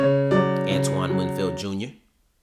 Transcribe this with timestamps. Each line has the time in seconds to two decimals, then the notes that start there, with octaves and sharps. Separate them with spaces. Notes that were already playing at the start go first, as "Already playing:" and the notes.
Already playing: C#3 C#5
0.31 F#3 D5
0.71 C#3
1.10 F#3